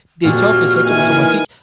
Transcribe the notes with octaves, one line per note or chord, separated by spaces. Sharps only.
F2 A#2 F#4 G4 F6
D#3 E3 G#5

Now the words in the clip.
data به صورت automatic